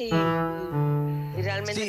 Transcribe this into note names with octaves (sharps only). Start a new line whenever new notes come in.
E3
D3
G#2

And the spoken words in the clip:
y, realmente